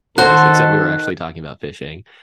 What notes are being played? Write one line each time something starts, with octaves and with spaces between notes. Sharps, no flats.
D#3 F#4 A4 C5 F#6